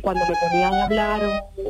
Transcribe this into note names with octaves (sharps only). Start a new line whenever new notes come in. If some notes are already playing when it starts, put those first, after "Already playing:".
G#5
G#5
G5
F#5
E5
D#5